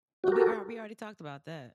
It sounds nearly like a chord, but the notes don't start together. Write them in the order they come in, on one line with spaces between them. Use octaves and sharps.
F#4 G4 A#4 A4